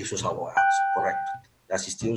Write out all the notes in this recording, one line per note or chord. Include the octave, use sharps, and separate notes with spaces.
G5 F#6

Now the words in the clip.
sus abogados, correcto. Asistidos